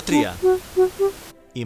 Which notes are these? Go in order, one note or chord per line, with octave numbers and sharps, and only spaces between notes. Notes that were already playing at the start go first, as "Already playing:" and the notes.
D4
F#4
F#4
G4